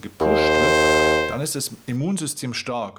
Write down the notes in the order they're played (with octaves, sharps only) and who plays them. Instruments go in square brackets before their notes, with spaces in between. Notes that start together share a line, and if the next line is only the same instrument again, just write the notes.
[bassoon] D#2 [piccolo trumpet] C5